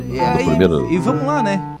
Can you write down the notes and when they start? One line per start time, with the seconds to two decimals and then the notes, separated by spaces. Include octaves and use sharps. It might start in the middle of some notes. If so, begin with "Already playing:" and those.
0.19 F3 A5
0.49 E5
0.79 F4
0.96 C3
1.07 D3 A#4
1.37 A5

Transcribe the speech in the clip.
E, do aí- primeiro... e vamos lá, né?